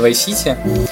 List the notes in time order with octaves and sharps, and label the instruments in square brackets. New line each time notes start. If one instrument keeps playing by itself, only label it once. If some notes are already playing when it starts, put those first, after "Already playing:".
[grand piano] A#2 G#3 D#4 F#4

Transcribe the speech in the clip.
Vice City.